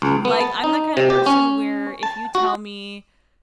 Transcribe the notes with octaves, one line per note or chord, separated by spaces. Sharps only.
C#2
B3
A5
D#4
C3
G4
C#4
A5
F#4